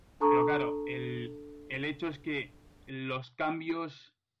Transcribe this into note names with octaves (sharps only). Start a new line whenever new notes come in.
D4 A4 A5 A#5 C#6 D#6